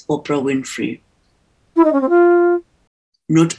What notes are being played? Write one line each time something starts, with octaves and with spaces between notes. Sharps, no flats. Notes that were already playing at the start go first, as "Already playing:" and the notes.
E4
D#4
C#4
C4
F4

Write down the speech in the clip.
Oprah Winfrey. Not